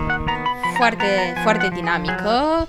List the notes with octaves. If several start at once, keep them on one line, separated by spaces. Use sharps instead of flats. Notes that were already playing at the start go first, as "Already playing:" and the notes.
Already playing: D#3 A#3
F#5
B3 A#5
B5
F3 B5
A#5
G#5
B3 A#5
A#5
F3 G#5
F#5
F3
G#4
F#3 G#4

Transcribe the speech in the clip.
Foarte, foarte dinamică.